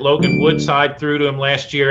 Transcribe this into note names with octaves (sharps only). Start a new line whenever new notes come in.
D2 F3 F#3 D7